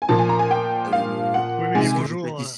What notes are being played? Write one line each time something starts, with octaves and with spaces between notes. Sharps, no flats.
G#5
A#2 F3 A#3 A5
G#5
A#5
G#5
G5
F5
F#5
C3 D#3 G#3 G#5